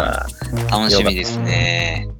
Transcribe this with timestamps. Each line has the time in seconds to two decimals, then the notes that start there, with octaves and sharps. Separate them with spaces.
0.53 A#2
1.23 A#2